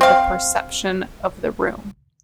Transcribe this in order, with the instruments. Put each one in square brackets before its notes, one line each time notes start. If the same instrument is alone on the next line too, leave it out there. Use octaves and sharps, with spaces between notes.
[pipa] C4 F5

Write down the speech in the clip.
the perception of the room.